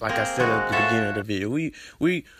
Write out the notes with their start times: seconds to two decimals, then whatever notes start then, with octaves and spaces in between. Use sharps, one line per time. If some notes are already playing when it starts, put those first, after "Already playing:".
0.09 A#3 C4 G#4 A#4
0.40 G#3 F#4
0.72 F4 F#4 A4 C#5 E5 F#5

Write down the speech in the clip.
Like I said at the beginning of the video, we we